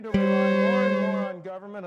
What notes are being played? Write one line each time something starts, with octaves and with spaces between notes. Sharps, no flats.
G3 C5 C#5